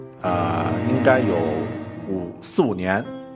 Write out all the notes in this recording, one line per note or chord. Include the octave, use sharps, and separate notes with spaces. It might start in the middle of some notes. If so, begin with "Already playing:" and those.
G2 A#2 D#4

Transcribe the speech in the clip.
呃，应该有五四五年